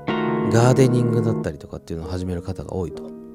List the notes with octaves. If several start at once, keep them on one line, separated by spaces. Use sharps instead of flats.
D#3 A3 F4 F#4 A#5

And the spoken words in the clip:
ガーデニングだったりとかっていうのを始める方が多いと。